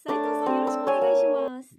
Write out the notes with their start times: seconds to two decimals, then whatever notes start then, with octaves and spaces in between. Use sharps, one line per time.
0.08 A3 D4 D5
0.46 C4
0.67 E6
0.87 C#5 G#5
1.01 A#3